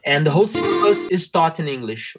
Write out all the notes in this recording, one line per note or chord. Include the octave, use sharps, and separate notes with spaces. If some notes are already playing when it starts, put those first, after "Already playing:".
A3
D#4 F4 A4
G4
F4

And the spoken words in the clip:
And the whole syllabus is taught in English.